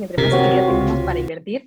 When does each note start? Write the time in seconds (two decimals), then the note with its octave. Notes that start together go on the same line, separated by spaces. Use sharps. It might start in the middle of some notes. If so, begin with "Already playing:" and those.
0.18 C3 A#4
0.32 C4 F#4 C#5
0.68 C#2 F4